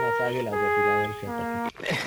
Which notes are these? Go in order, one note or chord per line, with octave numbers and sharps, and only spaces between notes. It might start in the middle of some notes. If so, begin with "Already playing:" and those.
Already playing: A#4
G#4
A#3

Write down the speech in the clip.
las Águilas de Filadelfia, porque